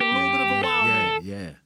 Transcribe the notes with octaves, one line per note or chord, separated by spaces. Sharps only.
G4
A4